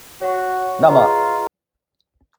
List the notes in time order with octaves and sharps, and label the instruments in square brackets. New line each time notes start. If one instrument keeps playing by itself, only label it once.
[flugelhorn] F#4 [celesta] C#5 F#5 C#6
[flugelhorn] F4 [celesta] G#4 B4 D#5 A#5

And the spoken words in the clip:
那么。